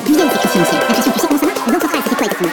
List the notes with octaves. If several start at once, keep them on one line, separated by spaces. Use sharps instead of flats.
B4 C5 D5 E5 G5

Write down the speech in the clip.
Combien de crise financière. L'inflation, tu sais comment ça marche? La banque centrale, c'est quoi exactement?